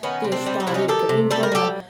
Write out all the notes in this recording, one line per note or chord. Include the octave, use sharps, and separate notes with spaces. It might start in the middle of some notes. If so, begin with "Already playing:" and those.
D#3 B3 C#4
C3
C4 D4
G3
D#4
C3 E4
C#4 D#4
D#3 G4 A4
C3
G3 A4
A#4
G3 G4 A4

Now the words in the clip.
tieši tā arī ir, ka viņi tomēr,